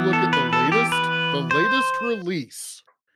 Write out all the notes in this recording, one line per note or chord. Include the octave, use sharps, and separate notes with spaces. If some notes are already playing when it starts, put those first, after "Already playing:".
Already playing: E3 B3
A4
B4
A4
G4
B4
C5